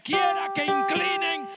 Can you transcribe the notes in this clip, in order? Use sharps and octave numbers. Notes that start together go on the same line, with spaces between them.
G4
G4
G4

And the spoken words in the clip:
quiera que inclinen